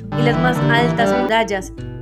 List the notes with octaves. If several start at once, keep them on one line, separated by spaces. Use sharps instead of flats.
D3 G3
E3
D3 A#3
E3
G3 D4
B3